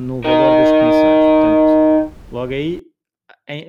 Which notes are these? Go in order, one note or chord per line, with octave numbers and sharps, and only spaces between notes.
D#4 A#4